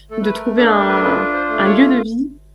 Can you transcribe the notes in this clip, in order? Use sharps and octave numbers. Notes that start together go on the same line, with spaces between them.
A3 A4
B4
A#4
D4 A4
A#4
B4
A#4
F4 B4
C5
A3
D5
C#5